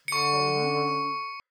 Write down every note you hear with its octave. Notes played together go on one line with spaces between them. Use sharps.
D3 C#6 C#7